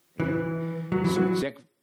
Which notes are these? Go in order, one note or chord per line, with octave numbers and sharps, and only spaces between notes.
E3
F#3
E3
F#3